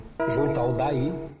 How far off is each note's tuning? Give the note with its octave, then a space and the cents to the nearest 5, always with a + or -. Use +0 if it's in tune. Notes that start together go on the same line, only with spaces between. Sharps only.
E4 +0 A#4 +35 E5 -30